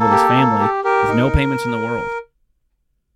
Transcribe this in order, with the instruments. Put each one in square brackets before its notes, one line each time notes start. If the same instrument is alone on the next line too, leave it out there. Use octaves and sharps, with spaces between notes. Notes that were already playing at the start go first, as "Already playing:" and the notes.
Already playing: [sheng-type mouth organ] A#3 A4
G4
A#3
G4
G4 A#4
D#4